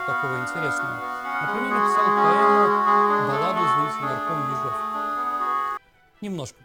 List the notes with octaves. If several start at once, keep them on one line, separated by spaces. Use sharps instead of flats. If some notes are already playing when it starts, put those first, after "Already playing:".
Already playing: F#4 F5
B3
D4
B3
F#4
B3
C#4 F#5
G#3 F#5
F#4 G#4
G#3 G#4
C#4 F#4
G#4
F#4
G#3 G#4
F#4
G#3 G#4
D4 G#4
G#4
A3 A4
F#4 A4
A3 A4
D4 G#4
A3
F#4
A3
D4
B3
F#4